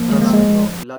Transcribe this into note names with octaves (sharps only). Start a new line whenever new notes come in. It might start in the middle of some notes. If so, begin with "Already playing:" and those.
Already playing: F3 A#3
G#3
A#3
G#3